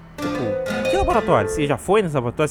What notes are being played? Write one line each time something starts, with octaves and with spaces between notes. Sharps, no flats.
F3 D4
B3
F3 G#3 B3
D#5
F3 A3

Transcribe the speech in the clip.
Tipo, que laboratório? Você já foi nesse laboratório?